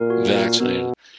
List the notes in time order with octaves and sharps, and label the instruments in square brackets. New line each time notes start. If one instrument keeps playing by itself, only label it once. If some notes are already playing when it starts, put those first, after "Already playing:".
Already playing: [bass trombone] A#2 [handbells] A#4
[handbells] F#4
A#4
[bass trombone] B2 [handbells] B3